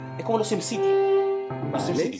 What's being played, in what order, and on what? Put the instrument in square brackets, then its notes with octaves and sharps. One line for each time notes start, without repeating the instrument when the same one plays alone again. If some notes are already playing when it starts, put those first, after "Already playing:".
Already playing: [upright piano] A2 C3
[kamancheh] G4
[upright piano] C3
D3
C3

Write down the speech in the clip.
Es como los SimCity. Los Vale. SimCity,